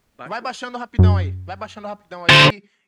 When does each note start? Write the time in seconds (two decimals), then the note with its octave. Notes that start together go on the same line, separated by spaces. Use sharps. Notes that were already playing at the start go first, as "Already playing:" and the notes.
0.99 F#2
2.29 D3 C5 F#6 A6 C#7